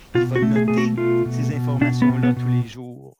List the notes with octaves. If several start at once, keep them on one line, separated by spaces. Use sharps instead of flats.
B2 F4
F#4
A3
G#4
B2 G#4
F#4
A3 F4
B2
B2
B2 D4
B3
B2
B3
B2